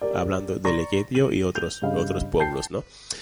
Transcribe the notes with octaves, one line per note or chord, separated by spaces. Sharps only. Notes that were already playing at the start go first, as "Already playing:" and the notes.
G4 A#4 D5
D5 A#5 C6 C#6 A6 A#6
D#7 F#7
G6 F7
G2 C#3 D#5 F5 B5
G5 A5 G6 C7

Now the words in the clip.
Hablando de Lequetio y otros, otros pueblos, ¿no?